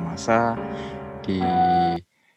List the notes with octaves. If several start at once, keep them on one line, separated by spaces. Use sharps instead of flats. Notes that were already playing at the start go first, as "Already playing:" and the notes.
Already playing: E1 D2 C#3 G3 C#4
E1 D2 C#3 G3 C#4
G2 E3 B3 E4 F#5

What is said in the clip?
massa, di